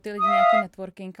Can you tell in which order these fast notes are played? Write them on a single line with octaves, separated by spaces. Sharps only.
D#6 E5 F5